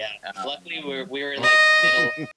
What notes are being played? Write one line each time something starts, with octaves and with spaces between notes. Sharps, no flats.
D#5